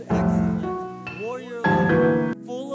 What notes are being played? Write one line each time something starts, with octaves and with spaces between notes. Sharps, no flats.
C2 F2 A2 A3
F#4
E7
D#1 G#2 F3 G3 A5 G#6
D2 E3 A#3 F#4 B4 G6